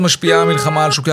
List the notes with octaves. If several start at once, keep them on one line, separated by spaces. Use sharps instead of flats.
G#4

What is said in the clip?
משפיעה המלחמה על שוקי